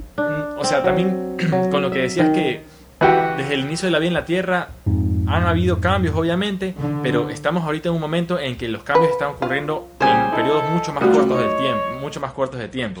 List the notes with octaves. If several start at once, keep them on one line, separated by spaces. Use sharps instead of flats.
D4
C4
F#3
F#3
E5
D#3
E3 F#4 G4
F2 G#2
D3
B4
F4
C#3 G3 G4 C5 G#5
D#4 E4 A4
G3 A3 F4 F#4 F#5
D#4 C#5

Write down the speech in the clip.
mm, o sea, también con lo que decías que desde el inicio de la vida en la Tierra han habido cambios, obviamente, pero estamos ahorita en un momento en que los cambios están ocurriendo en periodos mucho más Mucho cortos más. del tiempo, mucho más cortos de tiempo.